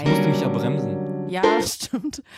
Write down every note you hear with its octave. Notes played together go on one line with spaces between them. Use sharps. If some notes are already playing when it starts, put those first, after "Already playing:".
D3 F#3 G3 A#3 C#4 A#4
D4 F4 A4 A#4 C5